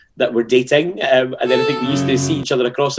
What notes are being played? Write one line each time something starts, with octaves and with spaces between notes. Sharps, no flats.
A4
F#2 C#3